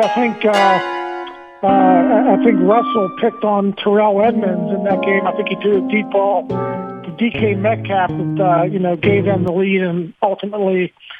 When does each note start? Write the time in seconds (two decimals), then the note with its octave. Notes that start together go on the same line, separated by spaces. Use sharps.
0.02 A#3 G#4 D#5
0.54 C#4 F4 F#5 B5
1.69 C4 D4 D#4
2.71 D6
4.24 G#3 A#3
4.90 F#3 C#4 F4
5.74 C4
6.50 B2 F#3 G4 A4
7.34 A2 C#3
8.09 D#3
9.03 A2 C#3 E3 F3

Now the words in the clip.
I think. Uh, uh, I think Russell picked on Terrell Edmunds in that game. I think he threw a deep ball to DK Metcalf that uh, you know gave them the lead and ultimately